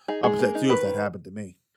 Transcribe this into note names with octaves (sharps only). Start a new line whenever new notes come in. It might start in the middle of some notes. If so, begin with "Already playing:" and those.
D#4 G#4
G#3 G#4
A#3
D#4
D#3 B4
D#3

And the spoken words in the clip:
upset too if that happened to me.